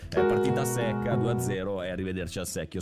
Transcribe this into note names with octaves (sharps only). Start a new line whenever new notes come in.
G#3 F#4 A#4
B2
G#3
B2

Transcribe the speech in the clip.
Eh, partita secca, 2-0 e arrivederci al secchio.